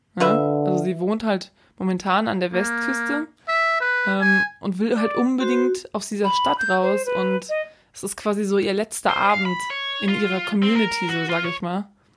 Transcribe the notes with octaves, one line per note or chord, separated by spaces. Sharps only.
D3 F4 B4 E5
A#3
E5
B4
G#5
D5
F#4 C5
B5
G6
C5
B4
D#5
C5
F5
B5
C#5
F4
C4
A#4
F#4
F4
C#5